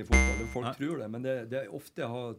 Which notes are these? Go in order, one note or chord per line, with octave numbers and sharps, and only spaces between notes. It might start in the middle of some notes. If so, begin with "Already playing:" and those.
C2 C7